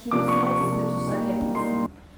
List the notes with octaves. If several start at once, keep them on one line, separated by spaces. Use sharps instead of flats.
C3 F3 A#3 D4 D6
C#6
C#6
C3 F3 A#3 D4
A#2 G3 A#3 D#4
A#2 G3 A#3 D#4 C6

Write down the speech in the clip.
kimse sizi tutsak etmesin.